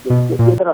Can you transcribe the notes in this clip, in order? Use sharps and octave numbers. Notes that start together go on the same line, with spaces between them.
B2
A#2